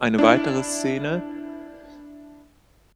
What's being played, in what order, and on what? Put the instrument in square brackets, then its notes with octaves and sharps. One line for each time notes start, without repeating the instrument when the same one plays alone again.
[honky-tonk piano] D4 E4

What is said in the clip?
eine weitere Szene.